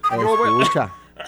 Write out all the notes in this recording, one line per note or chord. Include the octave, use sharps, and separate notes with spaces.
D#6
G5
C6
A5
C#6